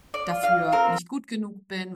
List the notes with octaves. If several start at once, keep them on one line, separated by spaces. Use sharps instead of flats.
D5
F4
F5
C4 A#4